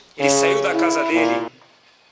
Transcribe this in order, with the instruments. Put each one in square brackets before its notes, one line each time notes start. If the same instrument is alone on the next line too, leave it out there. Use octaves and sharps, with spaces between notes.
[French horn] C#3
E4
A#2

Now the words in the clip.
ele saiu da casa dele,